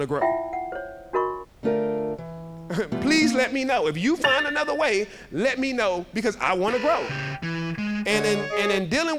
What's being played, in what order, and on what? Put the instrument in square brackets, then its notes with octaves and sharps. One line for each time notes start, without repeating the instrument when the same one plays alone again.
[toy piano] E4 F4 E5 F#5 G5
F#5
C5 C#5
D4 F#4 A#4 D#5 B5 C#6
[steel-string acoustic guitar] D3 A3 F4 A#4 G5
E3
E3 G3 A3 B3 F4
A#3
[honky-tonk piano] A6 F7
[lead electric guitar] A4 B4
C#3 G4
E3
G#3
[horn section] D3 G#3 [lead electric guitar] C#5
[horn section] G#4 D#5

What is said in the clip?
to grow. please let me know. If you find another way, let me know because I want to grow. And in, and in dealing